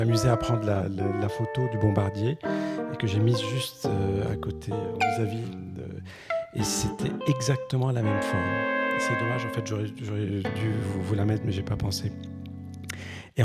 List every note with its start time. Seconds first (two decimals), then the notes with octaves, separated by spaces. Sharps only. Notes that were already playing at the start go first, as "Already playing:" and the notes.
0.06 E4 C5 D#5
0.98 F4 F#4 F#5
1.26 A4 D5
2.43 D#3 G3 D#4 D#5 E5 G6
2.78 A#3
3.14 C#4 E4 B4
3.34 C5
3.84 D#2 C#3 A#3 G4
4.71 A#3 A4
5.00 F5 F#5 D7
5.44 F#2
6.30 E5
6.59 G#2 G3 D4 A4
7.00 B2 D3 F3 G#3
7.21 C5
8.03 D#3 A3 C4 C5 C#5 G#5
10.45 F#2 C#3 A3 B3